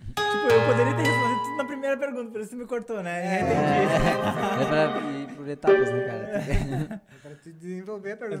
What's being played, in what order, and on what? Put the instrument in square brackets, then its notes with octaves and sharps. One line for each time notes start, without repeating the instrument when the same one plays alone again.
[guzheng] G#4
A#2
B5
[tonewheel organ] F2 D#3 F3 F#4 A4
C#3 G#3 C4 E4 F4
G#3 G4 C5 D#5
G#3 A#3 G4 D#5 F#5
[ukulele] G4 D5